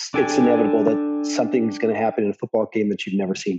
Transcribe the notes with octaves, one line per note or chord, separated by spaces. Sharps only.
D4 A4 G5 G#5